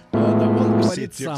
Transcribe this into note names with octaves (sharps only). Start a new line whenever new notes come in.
A2 G#3 A3 B3 E4 F4